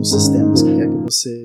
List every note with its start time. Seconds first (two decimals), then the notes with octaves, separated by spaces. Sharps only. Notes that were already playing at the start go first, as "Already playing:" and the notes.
Already playing: G#2 D#3 G#3 D#4
0.11 G#2 D#3 G#3 C#4 D#4
0.25 C#4
0.40 D#4
0.53 C#3 F3 A#3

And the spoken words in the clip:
os sistemas, que quer que você